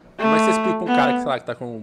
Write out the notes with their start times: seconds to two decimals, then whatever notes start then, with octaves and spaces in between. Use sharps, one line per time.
0.20 A3
0.87 B3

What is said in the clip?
Como é que você explica pra um cara que, sei lá, que tá com um